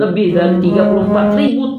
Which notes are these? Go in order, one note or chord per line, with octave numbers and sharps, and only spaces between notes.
F#3
G#3
G#3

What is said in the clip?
lebih dari 34.000